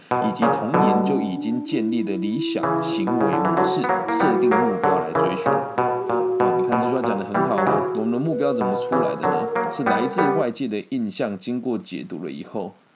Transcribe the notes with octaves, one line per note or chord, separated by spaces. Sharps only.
B2
A#2 C#3
B2 D3 G3
C#4
C#4
D4
E4
C#3 E3
B2
C#3
D3
E3 E4
D3 F#3 F#4
B3
F#3 A#3
A#3 E4
G3 B3
F#4
F#3 A#3 A#4
D3 F#3
C#3 E3
A#2 C#3 G4
B2 F#4
G4
A#2 F#4
B2
B2
A#2
E3 G3 G4
F#3 G4
C#3 E3 F#4
G4
B4
B2
C#3 E3
D3 F#3 A#4
F#3 A#3 A#4
G3 B3 A#4
A#4
G3 B3 G4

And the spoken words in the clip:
以及童年就已经建立的理想行为模式，设定目标来追寻。哦，你看这句话讲的很好哦。我们的目标怎么出来的呢？是来自外界的印象，经过解读了以后，